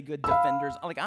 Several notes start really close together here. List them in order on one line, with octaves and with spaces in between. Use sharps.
E6 B5 F5